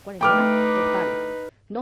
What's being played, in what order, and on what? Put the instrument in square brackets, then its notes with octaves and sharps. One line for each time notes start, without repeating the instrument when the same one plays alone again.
[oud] D2 A3 E4 [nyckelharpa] D#4 B4 [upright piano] G5 D6 F6